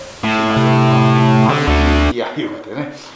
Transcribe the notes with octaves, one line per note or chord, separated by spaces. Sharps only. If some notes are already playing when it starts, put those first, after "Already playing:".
A2
C3
D3
D2 D3 A3